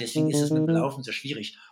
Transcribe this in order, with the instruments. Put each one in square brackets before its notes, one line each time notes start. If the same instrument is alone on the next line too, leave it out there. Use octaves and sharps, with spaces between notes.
[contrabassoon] D#3
D3
D#3
E3